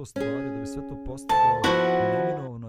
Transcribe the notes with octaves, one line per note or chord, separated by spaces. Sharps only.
C#4 G#4
D2 A5
F3 B3 E4 F#4 F#5